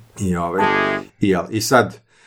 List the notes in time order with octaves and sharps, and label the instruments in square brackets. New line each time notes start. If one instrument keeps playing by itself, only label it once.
[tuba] G1 [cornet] G#3 [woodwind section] A3 G4 G#4 [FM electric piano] A5